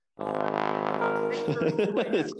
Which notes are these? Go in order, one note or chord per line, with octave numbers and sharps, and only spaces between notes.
G#1
A#4